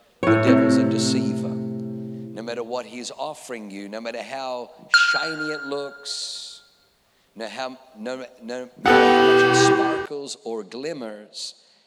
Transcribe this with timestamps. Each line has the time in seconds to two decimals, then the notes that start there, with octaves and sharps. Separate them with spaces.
0.23 A2 C#5
0.47 C3
4.94 F6
8.86 B3 E4 G4 A4 F#5 G5